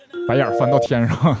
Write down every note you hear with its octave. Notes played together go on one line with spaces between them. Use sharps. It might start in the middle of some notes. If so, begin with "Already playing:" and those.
F4
A#4 D5 F5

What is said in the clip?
白眼儿翻到天上。